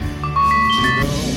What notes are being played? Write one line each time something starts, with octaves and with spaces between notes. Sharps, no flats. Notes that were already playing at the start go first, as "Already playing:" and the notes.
D6
C#6
B6
G7
A6